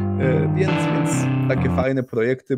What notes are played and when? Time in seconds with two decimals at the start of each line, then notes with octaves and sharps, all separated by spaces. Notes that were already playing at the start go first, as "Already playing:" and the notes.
Already playing: G2 F4
0.23 D#3
0.68 E3 D4
1.13 C3
1.57 F2